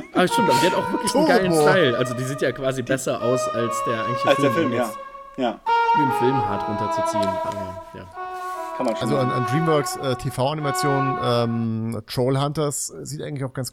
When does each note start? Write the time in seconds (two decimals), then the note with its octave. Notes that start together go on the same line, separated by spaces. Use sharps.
0.30 A#4
0.72 B4
1.13 D#5
3.20 D#5
3.61 C#5
5.67 A#4
6.08 G#4
6.49 E4
8.14 F#4
8.55 E4
8.97 F#4
10.62 F#4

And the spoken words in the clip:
aber stimmt, aber die hat auch wirklich Turbo. einen geilen Style. Also die sieht ja quasi besser aus als der eigentliche als Film. Als der Film, ja. ja. Den Film hart runterzuziehen, aber ja. Kann man schon also an, an, DreamWorks äh, TV-Animationen ähm, Trollhunters sieht eigentlich auch ganz